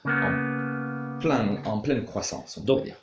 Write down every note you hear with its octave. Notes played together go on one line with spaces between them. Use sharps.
C#3 A#3 B3